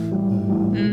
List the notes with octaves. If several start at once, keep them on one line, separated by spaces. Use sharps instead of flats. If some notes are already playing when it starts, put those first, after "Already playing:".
Already playing: A2 E3
G3
A2 E3 G3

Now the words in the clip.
Euh, Mm.